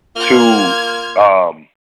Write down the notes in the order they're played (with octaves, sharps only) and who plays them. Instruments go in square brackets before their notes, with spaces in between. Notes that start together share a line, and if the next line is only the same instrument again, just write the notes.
[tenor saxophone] A#3 [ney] F4 [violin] F6 G#6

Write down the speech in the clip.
To um,